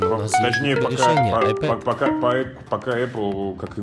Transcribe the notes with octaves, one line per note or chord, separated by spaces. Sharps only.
A4
F#5
G#6
A#4
A#5
F5
G4
D#4